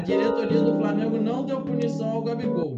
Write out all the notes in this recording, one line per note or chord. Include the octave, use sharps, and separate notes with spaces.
C#4 G#4 A#4 B4 D#5
E3 G3 C4 D4
C#4
D#3 G3 C#4
G#3 A#3 B4 C#5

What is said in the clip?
diretoria do Flamengo não deu punição ao Gabigol,